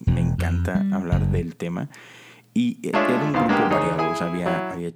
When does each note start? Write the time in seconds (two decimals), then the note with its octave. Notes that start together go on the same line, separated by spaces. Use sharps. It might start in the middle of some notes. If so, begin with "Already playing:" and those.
0.07 E1
0.38 F2
0.75 G3
1.12 F#1
2.93 G#3 A3 D4 F4 C#5 E5
3.34 D2 G2 D#3 F5 C6
3.48 D3 G#3 A#3 B3 G4
3.70 D2 D#4 G#4 C#5 D#5
3.98 E4 G#4 G#5
4.46 F#3 E4